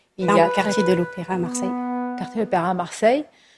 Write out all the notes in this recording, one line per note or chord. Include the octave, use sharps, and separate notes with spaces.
B4
B3